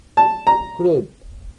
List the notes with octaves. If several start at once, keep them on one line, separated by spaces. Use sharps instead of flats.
A5
A#5